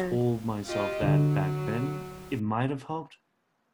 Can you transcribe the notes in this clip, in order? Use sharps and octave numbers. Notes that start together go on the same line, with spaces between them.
F4 G4 D#5
D3 F#3